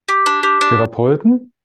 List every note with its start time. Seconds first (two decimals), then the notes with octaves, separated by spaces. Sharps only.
0.08 G4
0.26 D4
0.43 G4
0.61 D4